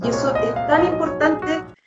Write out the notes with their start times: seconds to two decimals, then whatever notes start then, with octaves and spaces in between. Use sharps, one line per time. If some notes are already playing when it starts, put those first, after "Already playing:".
Already playing: C2 A#2 G#3 C4
0.13 C#5
0.35 D#5
0.56 F5
0.71 F5
0.78 A#1 G#2 F#3 D#5
0.92 D#5
1.06 C#5
1.20 G#4
1.42 F#4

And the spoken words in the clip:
Y eso es tan importante